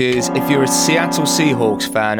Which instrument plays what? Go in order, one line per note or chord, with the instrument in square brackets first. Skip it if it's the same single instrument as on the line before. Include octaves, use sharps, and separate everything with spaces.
[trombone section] F3 G3 B3 C#4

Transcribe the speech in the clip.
is if you're a Seattle Seahawks fan,